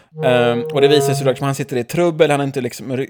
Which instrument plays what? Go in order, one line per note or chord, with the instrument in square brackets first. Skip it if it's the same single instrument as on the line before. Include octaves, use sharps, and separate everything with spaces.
[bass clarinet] D#3
C#3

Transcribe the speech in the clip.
Ehm, och det visar sig då att han sitter i trubbel, han har inte liksom